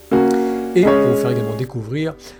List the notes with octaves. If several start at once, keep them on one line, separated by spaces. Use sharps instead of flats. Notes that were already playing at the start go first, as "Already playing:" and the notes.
A#3 C#4 F#4
G#3 C#4 G#4 C#5